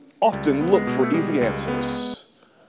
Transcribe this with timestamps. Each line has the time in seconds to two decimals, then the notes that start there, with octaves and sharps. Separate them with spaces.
0.23 G#3
0.32 C#2 G3
0.61 B3
0.73 G#3
0.87 B2
1.03 A3
1.14 G3 G#3
1.41 C#2
1.68 B3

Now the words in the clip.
often look for easy answers.